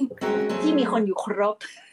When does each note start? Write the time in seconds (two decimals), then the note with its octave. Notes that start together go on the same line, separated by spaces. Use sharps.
0.21 G#3 C4 C#4 F#4 A#4 E5
0.49 F#3 A3 C4 G#4